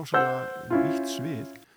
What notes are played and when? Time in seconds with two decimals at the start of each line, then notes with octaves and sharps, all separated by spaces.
0.14 C5 F#5 E6 G6
0.70 C#4 E4 F4